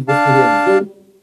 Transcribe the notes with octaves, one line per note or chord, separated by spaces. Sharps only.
D4 F5 A5